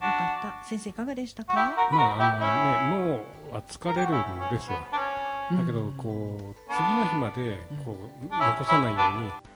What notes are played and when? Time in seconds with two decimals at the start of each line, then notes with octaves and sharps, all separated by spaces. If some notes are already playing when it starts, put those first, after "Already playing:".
Already playing: D4 F#4
1.49 F#4
1.56 E4 G4
1.77 F#4 A#4
1.93 B4
1.98 F#4 A#4
2.20 E4 G4
2.41 C#4 E4
3.87 A#4
3.96 G4
4.04 F#4
4.12 C#4 E4
4.40 C#4
4.69 B3
4.92 D4
4.97 C#4
6.69 B3 D4
8.31 D4
8.40 C#4 E4
8.68 C#4 E4
8.97 B3 D4